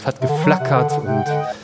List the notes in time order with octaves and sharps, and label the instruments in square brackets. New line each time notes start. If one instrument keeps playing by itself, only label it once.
[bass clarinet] C3
D3
D#3
[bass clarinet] F#3 [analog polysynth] F#5
[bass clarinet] C3
D3
D3
[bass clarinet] C3 [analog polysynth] G5
[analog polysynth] F#5
[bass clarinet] D3 [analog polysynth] D#5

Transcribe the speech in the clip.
Es hat geflackert und